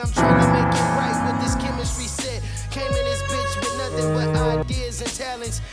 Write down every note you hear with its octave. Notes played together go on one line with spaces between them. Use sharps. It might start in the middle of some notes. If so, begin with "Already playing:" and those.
B1 F2 A#2 E3
C#5
D#3